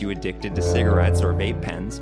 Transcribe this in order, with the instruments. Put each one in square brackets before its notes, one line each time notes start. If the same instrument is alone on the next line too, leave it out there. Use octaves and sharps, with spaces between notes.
[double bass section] F2 D3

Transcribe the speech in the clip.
you addicted to cigarettes or vape pens,